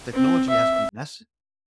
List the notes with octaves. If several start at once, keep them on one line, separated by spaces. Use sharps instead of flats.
C4
E5